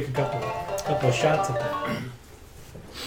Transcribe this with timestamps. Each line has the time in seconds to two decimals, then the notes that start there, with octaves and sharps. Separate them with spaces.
0.16 G3 A#3 A5
0.33 F5
0.42 F3 A3
0.50 A5
0.68 G3 F5
0.85 G3 D5
1.03 F3 A3 F5
1.20 G3 A#3 D5
1.34 G3 A#3
1.38 D6
1.56 A#3 D4 D5
1.73 C#6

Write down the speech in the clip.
take a couple of couple of shots at that.